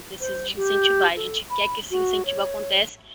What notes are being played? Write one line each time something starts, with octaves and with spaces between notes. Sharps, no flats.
C5
G4
A4
B5
F#4
C#5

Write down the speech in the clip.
Precisa de incentivar. A gente quer que esse incentivo aconteça.